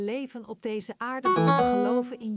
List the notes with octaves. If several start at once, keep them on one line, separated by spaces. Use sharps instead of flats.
F#4
E3
C#4
B3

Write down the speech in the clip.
leven op deze aarde door te geloven in